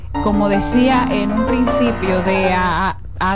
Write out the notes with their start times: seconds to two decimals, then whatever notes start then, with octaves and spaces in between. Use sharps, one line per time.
0.14 D3 A#5
0.34 D3
0.53 D3 G5
0.72 A#3
0.90 F2
1.10 F2
1.29 F2
1.37 C5
1.47 F2 A#4
1.66 A#1 D5
1.86 A#1
2.05 G#2
2.24 G#2 A#5
2.35 G#5
2.43 G3 G5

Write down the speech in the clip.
como decía en un principio, de a,